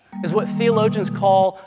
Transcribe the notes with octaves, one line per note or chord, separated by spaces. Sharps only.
G3 A#3
D#3
G3 A#3
B2
G#3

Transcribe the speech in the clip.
is what theologians call